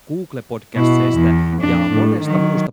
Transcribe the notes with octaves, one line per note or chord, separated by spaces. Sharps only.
B2 E4
E2
F2 D4
A2
D#3 F#3